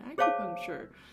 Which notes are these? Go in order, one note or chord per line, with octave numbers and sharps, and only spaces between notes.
G#4 C5 C#5 F5 A5 D6